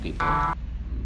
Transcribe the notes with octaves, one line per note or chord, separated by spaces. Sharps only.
D3 E3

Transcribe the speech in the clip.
people.